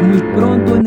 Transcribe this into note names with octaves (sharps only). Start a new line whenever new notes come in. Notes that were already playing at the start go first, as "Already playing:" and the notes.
Already playing: B1 A2 F3 A3 D4
G2